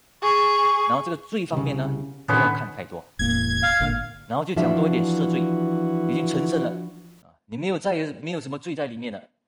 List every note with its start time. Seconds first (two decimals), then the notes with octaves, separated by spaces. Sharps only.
0.23 G#4 C#6
1.52 C2 C#3
2.28 A#2 D3 D#3 B3 C#4 C5
3.19 E1 A1 A#3 G#6
3.63 F5
3.80 G#1 A#2 D3
4.56 E3 F3 D4 F#4 E5